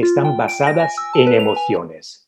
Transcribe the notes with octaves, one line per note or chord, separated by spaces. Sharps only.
F4
G5
D7
A#6
G#5
E6
A5
B4
F7
G#5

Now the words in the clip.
están basadas en emociones.